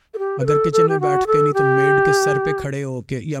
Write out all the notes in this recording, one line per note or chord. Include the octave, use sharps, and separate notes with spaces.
A4
G4
B4
A4
A4
G4
F#4
A4
G4